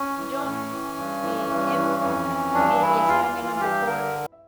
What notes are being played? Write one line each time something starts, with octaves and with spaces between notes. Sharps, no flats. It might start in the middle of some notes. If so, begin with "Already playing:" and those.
Already playing: C#4
E3
D4
A2 C#4
E3
G2
E3
G2
E3
F2
E3
G2 D4
E3 E4
E2 F4
F4
E3
F4
F4
G2 G4
D3 A#4